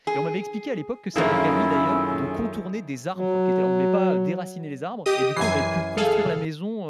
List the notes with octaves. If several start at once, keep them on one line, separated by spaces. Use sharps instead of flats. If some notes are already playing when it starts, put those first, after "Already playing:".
G#4
F#2 D#3 F3 A#3 C#4 E4 G#4 A4
F#3
G4 D#5 D#6
F#2 E3 G#5 C7
G#4 A4 F5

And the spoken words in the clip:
Et on m'avait expliqué à l'époque que ça avait permis d'ailleurs de contourner des arbres qui étaient là. On voulait pas déraciner les arbres, et du coup, on avait pu construire la maison